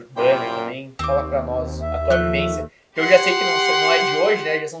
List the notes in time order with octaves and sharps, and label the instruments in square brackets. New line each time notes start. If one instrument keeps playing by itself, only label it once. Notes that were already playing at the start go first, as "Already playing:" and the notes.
[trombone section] F#2 A#2 [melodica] E4 G4 C5 [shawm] G5
[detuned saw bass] D#2 [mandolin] C4 D6
[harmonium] E5
[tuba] F3 [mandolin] A3 F#6
[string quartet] G4 F#5 C6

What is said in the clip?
urbana também. Fala para nós a tua vivência, que eu já sei que não, não é de hoje, né? Já são